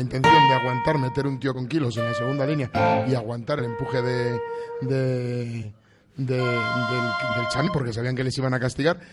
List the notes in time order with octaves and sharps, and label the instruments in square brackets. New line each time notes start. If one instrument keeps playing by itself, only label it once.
[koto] A#4
[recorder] D5
[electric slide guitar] A2 C#4 A4 [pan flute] C5 [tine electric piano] F5 [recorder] G5
[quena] A#4
[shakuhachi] D#5 [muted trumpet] F5 [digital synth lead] C6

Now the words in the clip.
intención de aguantar, meter un tío con kilos en la segunda línea y aguantar el empuje de, de, del, del Chami porque sabían que les iban a castigar.